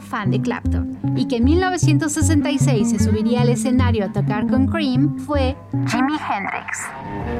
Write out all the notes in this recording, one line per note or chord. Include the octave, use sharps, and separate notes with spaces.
C3 B3
E2 C4
C3 C#4
E2 C#4
C3 D4
F#2 C#4
C4
C#3 B3
A#3
F#2 A3
C#3
F#2
C#3
C4
B3
A#3
A3
F#2 G#3
C#3 C4
E2 D4
B2 C#4
D4